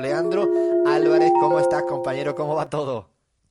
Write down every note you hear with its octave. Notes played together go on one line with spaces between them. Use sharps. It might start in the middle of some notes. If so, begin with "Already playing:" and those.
Already playing: E5
F4
G#4
F4
E5
F4
G#4
F4
G5
A#5
C5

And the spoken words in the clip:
Leandro Álvarez, ¿cómo estás, compañero? ¿Cómo va todo?